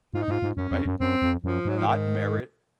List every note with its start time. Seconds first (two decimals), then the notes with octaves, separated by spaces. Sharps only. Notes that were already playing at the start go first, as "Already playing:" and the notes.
0.14 G#2 F4
0.22 D#4
0.28 G#2 F4
0.42 G#2
0.57 F#2 C#4
0.71 F2
0.86 F#2
1.00 F#2 C4
1.22 F2
1.44 F#2 F3
1.65 G#2 F#3
1.78 F3
1.87 D#3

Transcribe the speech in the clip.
Right? Not merit,